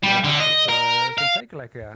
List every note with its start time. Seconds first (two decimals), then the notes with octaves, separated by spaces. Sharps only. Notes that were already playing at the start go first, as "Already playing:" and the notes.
0.03 G3
0.24 D3
0.40 D#5
0.69 A#4
1.18 F5